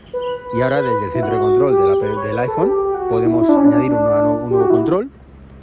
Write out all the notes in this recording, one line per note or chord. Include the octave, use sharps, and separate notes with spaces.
B4
B4
B4
E4
F#4
G4
B4
C#5
B4
A4
A4
G4
G4
F#4
E4
E4
D4
C#4
D4
D4
G4
F#4
E4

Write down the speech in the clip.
y ahora desde el centro de control del, Apple, del iPhone podemos añadir un nuevo, un nuevo control